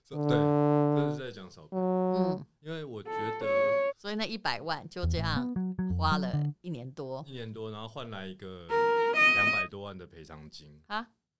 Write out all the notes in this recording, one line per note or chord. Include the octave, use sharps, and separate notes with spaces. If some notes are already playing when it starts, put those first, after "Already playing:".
D3
F#3
A4
C#5
E2
A1
B3
F#3
F#3
F2
F#3
D3
A#4
D#5